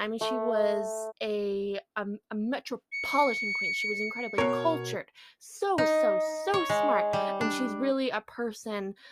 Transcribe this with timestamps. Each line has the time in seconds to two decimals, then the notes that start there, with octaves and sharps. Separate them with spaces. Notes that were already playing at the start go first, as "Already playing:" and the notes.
0.21 A3
2.92 C#7
4.38 B2 A#4 C#5
5.78 D#4
6.54 C#5
6.70 G#3
7.13 G3
7.41 D4